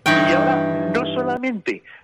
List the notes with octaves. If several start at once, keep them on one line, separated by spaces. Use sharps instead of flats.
G2 E3 D#4 C#5 G5